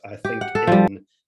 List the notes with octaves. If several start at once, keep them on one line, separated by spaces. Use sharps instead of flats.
G4
F#5
A4
F3 G3